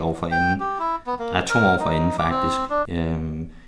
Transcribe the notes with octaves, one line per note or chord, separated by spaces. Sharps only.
G5
G4
E4
B3
A#3
A#4
D#4
D6
C4
D4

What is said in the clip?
år forinden. Nej, to år forinden faktisk. Øhm,